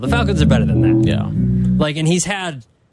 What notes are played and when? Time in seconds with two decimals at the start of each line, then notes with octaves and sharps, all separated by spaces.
0.06 D#2 C#3 G#3 C#4
0.40 D#2 C#3 E3 A3
0.71 B2 G#3 C#4 E4
1.04 A1 G#2 D#3
1.36 B1 B2 F#3